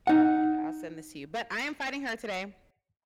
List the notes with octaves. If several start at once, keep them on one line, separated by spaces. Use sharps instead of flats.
D#4 F#5